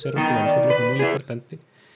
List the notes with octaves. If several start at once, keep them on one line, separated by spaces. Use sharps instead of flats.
A#4
D#3 B3 D#4
D5
B4
C5
E4 G#4